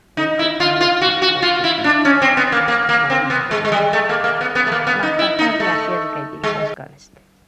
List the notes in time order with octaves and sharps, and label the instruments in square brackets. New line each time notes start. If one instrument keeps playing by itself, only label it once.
[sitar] D#4
E4
F4
F4
F#4
F#4
F4
E4
D4
C#4
C4
B3
A#3
A#3
A#3
C4
B3
G#3
G#3
G3
A3
A#3
A#3
B3
B3
A3
A#3
B3
D#4
E4
D#4
A3
G#3